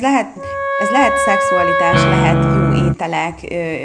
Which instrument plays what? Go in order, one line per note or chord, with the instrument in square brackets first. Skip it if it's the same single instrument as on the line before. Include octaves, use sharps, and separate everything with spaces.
[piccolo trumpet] C#5
[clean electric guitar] C#2 E3